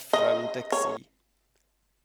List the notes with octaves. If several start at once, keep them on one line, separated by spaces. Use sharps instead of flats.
D#5
C#5